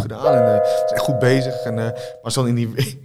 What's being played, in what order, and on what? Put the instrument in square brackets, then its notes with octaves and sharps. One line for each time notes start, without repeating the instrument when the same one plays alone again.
[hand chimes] B4 C5 D#5 F5 F#5